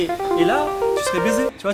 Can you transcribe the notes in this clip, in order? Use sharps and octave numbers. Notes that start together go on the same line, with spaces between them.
F4
G4
F4
G4
G4
G4
A#4
D5
C5
A#4
C5